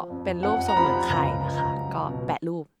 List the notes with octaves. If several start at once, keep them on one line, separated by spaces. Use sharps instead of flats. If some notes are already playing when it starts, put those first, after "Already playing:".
Already playing: F3
F2
F2 F#5
A#5
F3 B5
C#2 A#5
C#2
A#5
F#3
B2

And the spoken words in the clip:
เป็นรูปทรงเหมือนไข่นะคะ ก็แปะรูป